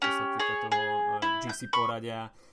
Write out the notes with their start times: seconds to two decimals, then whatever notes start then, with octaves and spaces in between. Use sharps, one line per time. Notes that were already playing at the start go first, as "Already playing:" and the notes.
0.02 C#4 G4
0.39 G#4 C#5
0.72 G#4
1.22 E4
1.49 G6
1.73 B5 C#6